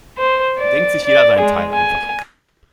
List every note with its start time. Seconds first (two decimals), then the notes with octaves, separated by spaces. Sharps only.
0.18 C5
0.59 D5
1.04 D5
1.38 G#3 G#4
1.73 G#5